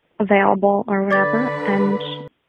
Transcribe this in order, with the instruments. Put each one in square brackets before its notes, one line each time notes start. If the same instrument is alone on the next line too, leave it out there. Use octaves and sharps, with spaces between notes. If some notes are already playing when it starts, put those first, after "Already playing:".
[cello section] D3 B4 [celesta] D5 D6 A6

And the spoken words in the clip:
available or whatever, and